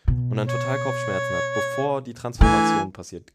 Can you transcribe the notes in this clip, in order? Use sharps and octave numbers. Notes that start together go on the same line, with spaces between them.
B2
C#5
E3 A3 D4 G#5